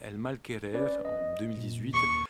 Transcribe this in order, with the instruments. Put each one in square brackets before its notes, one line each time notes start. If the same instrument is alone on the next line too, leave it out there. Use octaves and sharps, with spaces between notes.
[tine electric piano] C#4 B4 D5
D#5
A#2
[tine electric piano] D#2 [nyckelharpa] C#6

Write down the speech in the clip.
El Mal Querer en 2018